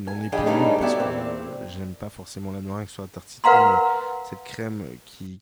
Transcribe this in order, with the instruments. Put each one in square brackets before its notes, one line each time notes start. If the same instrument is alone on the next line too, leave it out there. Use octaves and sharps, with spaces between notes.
[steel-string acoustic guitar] G#5
F3 G3 D4 G#4 D#5 G5
G2 C#3 G3 A3 D4 D#4
B3 F#4 G4 D5 E5 G#5
A#2 C4
[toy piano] A#4 B4 F5 F#5 A#5 C6